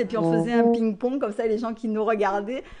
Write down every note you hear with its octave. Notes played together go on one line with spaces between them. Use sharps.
E3
A#3